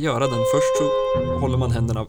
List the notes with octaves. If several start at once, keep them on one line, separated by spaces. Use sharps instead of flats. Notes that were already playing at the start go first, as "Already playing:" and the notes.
C5
G#4
E2 B2